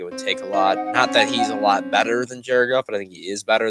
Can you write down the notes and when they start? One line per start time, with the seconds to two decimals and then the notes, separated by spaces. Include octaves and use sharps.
0.11 C4
0.33 C4
0.53 D#4 D#5
0.64 F5
0.75 F#5
0.85 F#5
0.95 C#4 F#5
1.06 C4
1.15 C#4 G#5
1.26 C4
1.36 C4 F#5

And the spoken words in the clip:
it would take a lot. Not that he's a lot better than Jared Goff, but I think he is better